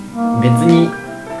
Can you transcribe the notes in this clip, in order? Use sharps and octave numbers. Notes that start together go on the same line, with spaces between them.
A#3